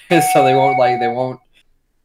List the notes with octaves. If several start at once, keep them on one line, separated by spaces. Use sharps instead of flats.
F#5